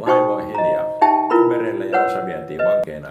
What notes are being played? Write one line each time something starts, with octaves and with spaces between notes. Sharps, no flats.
D#4 F#4 C5 G5 C#6 D#6
D#5 A#5
D#4 G4 E5 G5 A5
E4 F4 A#4 B4 B5
B4 C#5 F#5 E6
B4 D#5